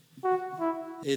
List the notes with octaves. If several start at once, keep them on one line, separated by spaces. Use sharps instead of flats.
F#4
E4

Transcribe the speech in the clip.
et